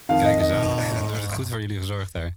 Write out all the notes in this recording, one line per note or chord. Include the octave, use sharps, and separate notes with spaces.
F2 D#3 F5
D#5
D#5